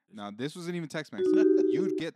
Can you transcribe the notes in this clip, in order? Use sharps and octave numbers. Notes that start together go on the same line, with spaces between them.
F#4
D#4
F#4
G4